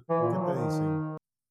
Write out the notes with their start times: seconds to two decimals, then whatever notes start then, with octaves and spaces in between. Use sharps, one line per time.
0.10 E3
0.21 A#2
0.31 F#3
0.42 F3
0.53 D#3